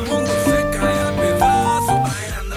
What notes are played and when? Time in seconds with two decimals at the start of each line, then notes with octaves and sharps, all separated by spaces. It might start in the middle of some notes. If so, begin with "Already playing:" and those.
Already playing: A#3
0.10 G2 D5
0.29 D5
0.46 D3 D5
0.82 G2 D5
1.17 F3 D5
1.41 G5
1.53 A#3
1.65 A#5
1.88 C3 G5